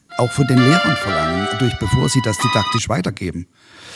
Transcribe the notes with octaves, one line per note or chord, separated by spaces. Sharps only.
F5
D5 F5
G4 E5
F#5
B5
B5 D#6